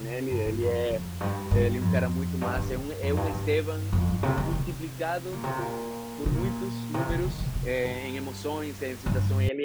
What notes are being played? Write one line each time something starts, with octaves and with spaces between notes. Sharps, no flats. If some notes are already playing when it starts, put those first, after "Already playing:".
Already playing: C3
G2
G2
F2
F2
G2
G2
F2
G2
G2
G2
F2
G2
G2
F2
G2
C3
D#3
C3
A#2
C3
A#2
C3
A#2
C3
C3
D#3
C3
C3
G2
G2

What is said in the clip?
nele. Ele é ele é um cara muito massa. É um é um Esteban multiplicado por muitos números é, em emoções, em situações. Ele